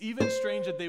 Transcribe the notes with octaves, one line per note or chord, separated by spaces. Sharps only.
C5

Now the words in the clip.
even strange that they